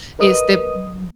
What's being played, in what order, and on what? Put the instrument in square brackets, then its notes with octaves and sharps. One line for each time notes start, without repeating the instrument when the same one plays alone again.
[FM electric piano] A#4 B4 D#5 D#6